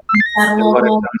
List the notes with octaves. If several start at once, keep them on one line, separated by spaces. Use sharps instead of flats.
E6
C7
A6
A#6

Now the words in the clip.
Começar logo,